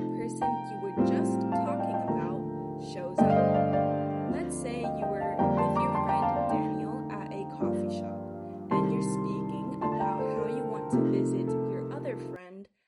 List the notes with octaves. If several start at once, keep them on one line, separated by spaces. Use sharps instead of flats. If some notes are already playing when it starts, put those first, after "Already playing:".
Already playing: C3 F3 A3 D#4 A5
G5 A#5
A2 G3 C4 F4
F5 A5
D5 F5
D#5 G5
D#5 G5
D#2 D3 F3 A3 G5 A#5
G2 D3 A3 D4 D#5 G5
F5
C5 D#5
D5 F5
D5 F5
D2 D3 F3 C4
D#5 G5
D#5 G5
F5 A5
F2 D3 G3 A#3 D4 G5 A#5
A5 C6
A#5 D6
A5 C6
G5 A#5
F5 A5
D5 F5
D3 A3 D#4 G5 A#5
G2 F3 A#3 D4 F4
C2 C3 D#3 G3 A5 C6
D3 A3 D4 F4 A5 C6
A5
G5 A#5
A4 C5
A#4
C3 F3 A3 D#4
A4